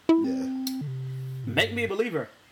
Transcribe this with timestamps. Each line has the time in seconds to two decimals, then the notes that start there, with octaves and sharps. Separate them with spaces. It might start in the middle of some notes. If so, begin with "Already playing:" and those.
0.09 E4
0.24 C4
0.81 D3
0.87 C3
1.44 A2
1.50 G2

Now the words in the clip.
Yeah. Make Me a Believer,